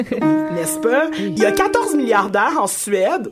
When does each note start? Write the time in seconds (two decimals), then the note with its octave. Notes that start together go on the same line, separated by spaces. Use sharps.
0.21 D#4
1.40 G4